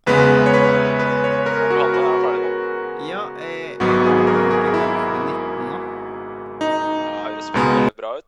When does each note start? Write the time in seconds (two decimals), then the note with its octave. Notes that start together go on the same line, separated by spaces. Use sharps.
0.06 E2 C#3 G#3 B3 B4
0.46 C#5
0.54 B4
0.99 B4
1.24 C#5
1.46 A#4
1.70 F#4
1.94 F#4
3.80 G#1 G#2 F#3 B3 F#4
4.04 G#4
4.27 A#4
4.51 G#4
4.74 E4
6.61 D#4
7.54 C#2 B2 G#3 B3